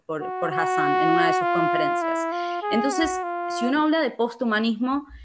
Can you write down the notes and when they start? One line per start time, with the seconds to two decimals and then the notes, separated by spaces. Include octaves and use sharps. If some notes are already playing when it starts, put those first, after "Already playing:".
0.21 F#4
0.51 F#4
1.42 F4
2.02 E4
2.32 F4
2.62 G#4
2.93 F#4
3.23 F4